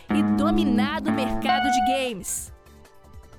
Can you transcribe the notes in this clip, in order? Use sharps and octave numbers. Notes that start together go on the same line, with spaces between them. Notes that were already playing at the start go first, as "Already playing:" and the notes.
G#2
A2
F#5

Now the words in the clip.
e dominado o mercado de games.